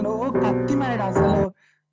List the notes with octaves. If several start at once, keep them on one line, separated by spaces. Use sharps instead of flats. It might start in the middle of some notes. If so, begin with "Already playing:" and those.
Already playing: B1 B2 C4
B1 B2 G3 C4
F1 D#2 D#3 G3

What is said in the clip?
నువ్వు కత్తి మాడు అసలు.